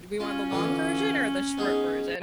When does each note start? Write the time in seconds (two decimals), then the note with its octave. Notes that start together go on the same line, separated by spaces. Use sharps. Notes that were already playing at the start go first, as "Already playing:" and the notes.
0.20 C#4 F4
0.50 D3 E3 F4
1.58 B3 D#4 G#4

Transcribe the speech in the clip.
Do we want the long version or the short version?